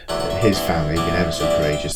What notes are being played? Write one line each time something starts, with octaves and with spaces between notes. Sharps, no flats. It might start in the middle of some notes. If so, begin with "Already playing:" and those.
E2 C3 F#3 A3 F#5
F#5
E5
D5
G2 E3 B3 C5
A2 E3 G3 B3 D5
C5
G2 E3 G3 B3 D5
D5
C5
G5